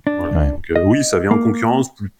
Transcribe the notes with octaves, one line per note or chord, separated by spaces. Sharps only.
D4
D#5
A#3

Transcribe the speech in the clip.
Voilà. Donc oui, ça vient en concurrence,